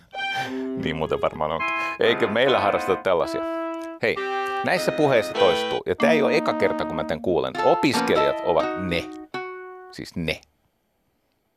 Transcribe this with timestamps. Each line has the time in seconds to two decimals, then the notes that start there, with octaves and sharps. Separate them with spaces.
0.15 G5
0.47 C3
1.04 G#4
1.59 E4 G#5 C6
2.03 C3 E3 F3 G#3 B3
2.45 A2 B3 D#4 F4 C5
3.22 E4
4.16 C4 G4
4.77 F2 G#2 D#5
5.34 A2 A3 B4 G5
6.00 A#3 D#4
7.55 F4 G4 A4
7.93 F3 A#3 B3 C#4 B4
8.16 E4 D#5 A5
8.60 D#4 F#4
9.34 F#4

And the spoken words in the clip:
niin muuten varmaan onkin. Eikö meillä harrasteta tällaisia? Hei, näissä puheissa toistuu, ja tämä ei ole eka kerta, kun mä tämän kuulen, että opiskelijat ovat ne. Siis ne.